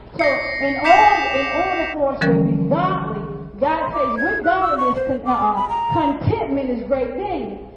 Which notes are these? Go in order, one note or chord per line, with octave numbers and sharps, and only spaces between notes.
A#6 C7 C#7
D6 G6 B6 C#7 E7 F7
D3 E3 F3 G3 C#4 A#4
C6
D6
G#6
F#6
E6
C#6
C5
D6
B5
A#5